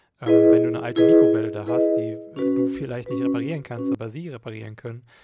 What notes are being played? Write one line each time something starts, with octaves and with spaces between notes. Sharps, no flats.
E4 G#4 B4 D#5
E4 G#4 B4 D#5
E4 G#4 B4 D#5
C#4 F#4 B4
C#4 F#4 B4
C#4 F#4 B4